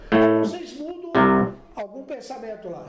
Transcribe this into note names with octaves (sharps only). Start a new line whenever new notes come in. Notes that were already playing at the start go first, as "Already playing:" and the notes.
A2 A3
C2 C3